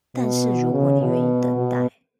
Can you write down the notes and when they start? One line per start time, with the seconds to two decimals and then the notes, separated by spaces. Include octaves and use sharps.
0.15 B2
0.72 C#3
1.01 B2
1.56 B2